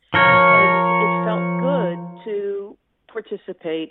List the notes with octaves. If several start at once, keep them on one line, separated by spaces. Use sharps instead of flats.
F3 A#4 C#5